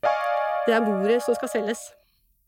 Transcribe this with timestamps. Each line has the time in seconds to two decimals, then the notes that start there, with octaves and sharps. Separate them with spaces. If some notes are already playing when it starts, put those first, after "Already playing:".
0.03 D5 D#5 F5 G#5 C#6